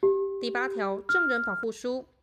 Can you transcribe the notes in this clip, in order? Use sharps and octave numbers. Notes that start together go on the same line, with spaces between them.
G4
F6